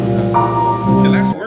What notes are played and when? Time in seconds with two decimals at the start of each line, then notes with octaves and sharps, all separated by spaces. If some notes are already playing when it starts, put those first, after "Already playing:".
Already playing: C2 A#2 F3
0.34 A#5 D6
0.84 C2 C3 G3